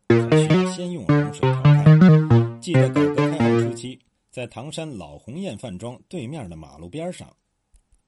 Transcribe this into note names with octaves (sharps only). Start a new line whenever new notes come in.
A#2
D#3
D#3
F#3
D3
C3
D3
D#3
F#3
D#3
A#2
C3
D3
D3
A#2